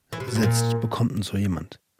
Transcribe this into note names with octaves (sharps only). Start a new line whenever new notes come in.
E3
C3
B2
G#2
A#2